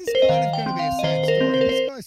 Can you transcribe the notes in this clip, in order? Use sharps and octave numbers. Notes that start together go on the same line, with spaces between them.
A#4
C5
D#5
D#3 F5
G5
C4
F5
D#5
D#3 C5
C5
A#4
C4
C5
A#4
C5